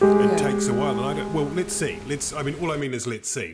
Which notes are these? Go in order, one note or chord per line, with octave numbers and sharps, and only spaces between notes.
G#3 G4